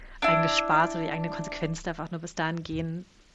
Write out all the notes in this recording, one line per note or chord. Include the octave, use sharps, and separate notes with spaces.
D4 E4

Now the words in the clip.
eigene Spaß oder die eigene Konsequenz darf auch nur bis dahin gehen,